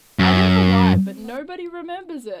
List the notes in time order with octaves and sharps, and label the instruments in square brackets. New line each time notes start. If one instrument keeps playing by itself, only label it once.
[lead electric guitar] F#2